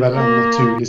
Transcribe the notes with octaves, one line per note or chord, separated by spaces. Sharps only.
A#3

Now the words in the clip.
väl en naturlig